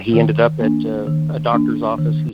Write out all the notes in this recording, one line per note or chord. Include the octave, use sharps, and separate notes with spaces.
D#3
A#3 D4
D#3
A#3 D4
D#3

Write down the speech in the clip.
he ended up at uh, a doctor's office who